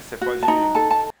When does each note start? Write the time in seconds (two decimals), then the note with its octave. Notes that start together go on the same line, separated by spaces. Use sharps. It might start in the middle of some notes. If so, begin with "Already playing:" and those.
0.22 F#4
0.43 A5
0.48 D#4 A#5
0.75 A4 A5
0.91 A5